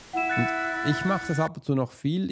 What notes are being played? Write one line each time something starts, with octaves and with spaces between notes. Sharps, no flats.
E4 F#5 E7
F#6 A6 C#7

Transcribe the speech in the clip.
Und ich mache das ab und zu noch viel.